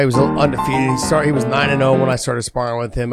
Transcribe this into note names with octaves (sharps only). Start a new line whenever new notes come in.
D#2 D#3 G3 A#3 A5 C6
C2
A5 C6
C3 D#3 G5 A#5
A5 C6
C2
A#2 A3
A1
F3 A3